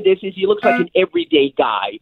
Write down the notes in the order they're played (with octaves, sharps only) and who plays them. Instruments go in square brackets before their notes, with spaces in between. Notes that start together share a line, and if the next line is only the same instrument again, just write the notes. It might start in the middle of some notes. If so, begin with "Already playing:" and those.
[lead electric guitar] B3 [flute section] F5